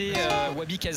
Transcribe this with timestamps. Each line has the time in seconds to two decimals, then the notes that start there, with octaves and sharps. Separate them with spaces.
0.15 F4
0.30 G#4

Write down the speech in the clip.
Euh, Wabi